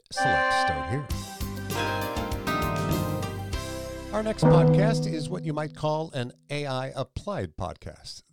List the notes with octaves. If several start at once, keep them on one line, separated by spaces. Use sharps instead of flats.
C4 D5 G5 C6
A#2 C4 D#4 A#4 G#5
F2 A#2 D3 D#3 D#4
F2 B2 D3 D#3
D#3 B3